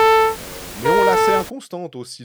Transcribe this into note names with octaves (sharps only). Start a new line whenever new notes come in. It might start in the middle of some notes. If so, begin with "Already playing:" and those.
Already playing: A4
A#4
A4